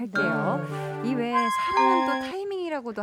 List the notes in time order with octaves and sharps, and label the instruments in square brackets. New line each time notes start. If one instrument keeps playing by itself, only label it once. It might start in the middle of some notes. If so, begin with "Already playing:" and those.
[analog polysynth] D3 C#5 [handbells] F6 G6
[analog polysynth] D3 D4 G4
[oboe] C6 [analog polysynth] G#6
[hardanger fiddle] C4 [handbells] A#5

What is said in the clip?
할게요. 네. 이 외에 사랑은 또 타이밍이라고도